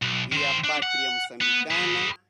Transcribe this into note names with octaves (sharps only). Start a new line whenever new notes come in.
B1
D#3 C5
D4
F#5
B3
G#4 B4